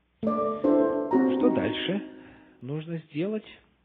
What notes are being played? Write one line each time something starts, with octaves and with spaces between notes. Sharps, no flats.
A3 D5
D4 E4 A4 C5
C4 F#4 A#5
D#4